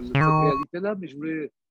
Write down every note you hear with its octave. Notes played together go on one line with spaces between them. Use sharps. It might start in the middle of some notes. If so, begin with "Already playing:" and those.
C#3
D#3 C#6